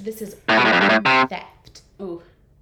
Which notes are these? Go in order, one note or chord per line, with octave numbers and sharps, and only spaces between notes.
A2
B2
A2
F2
G2
A2
C3